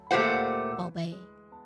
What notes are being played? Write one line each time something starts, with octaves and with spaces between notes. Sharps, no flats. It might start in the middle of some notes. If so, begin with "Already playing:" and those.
A#2 A3 G4 C5 F#5